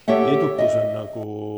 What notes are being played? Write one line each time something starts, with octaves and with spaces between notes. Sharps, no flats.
G4 A4 C#5 E5 F#5
D#5 E5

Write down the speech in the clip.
edukus on nagu